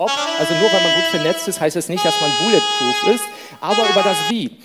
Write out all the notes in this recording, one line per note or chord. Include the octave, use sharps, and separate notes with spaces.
C#4
D4
E4
G#4
G#4
F#4
G#4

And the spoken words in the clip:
Ob, also nur weil man gut vernetzt ist, heißt es das nicht, dass man bulletproof ist, aber über das Wie.